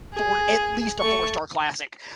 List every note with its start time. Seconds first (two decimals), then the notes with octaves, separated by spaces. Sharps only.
0.13 G#4
0.99 A3 C#6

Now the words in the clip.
four, at least a four star classic.